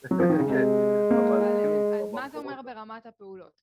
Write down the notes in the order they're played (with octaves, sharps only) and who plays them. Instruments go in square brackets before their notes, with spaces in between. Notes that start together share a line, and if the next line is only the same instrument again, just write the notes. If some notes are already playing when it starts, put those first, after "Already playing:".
[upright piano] F#3
F3
D#3
C#3
[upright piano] C3 [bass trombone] G#3
[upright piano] A#3